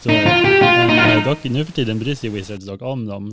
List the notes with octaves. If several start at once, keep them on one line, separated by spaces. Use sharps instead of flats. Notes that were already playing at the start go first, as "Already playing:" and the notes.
D#4
F4
G4
F4
D#4
F4
D#4